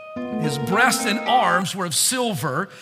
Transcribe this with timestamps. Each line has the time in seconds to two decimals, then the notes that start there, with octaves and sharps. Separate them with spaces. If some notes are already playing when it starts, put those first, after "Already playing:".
Already playing: D#5
0.16 B3 F4
0.32 A3
0.44 A#3 A#4
0.62 A#3
0.72 C4
0.99 D#4
1.26 G4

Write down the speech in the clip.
His breast and arms were of silver.